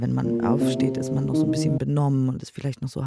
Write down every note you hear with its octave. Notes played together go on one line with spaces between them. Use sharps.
A#2
A#2
C3
C3
D#3
D#3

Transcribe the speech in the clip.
Wenn man aufsteht, ist man noch so ein bisschen benommen und ist vielleicht noch so